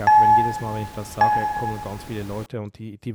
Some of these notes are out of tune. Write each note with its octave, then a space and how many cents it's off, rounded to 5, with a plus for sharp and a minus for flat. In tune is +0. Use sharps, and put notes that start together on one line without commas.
G#5 +45
G#5 +15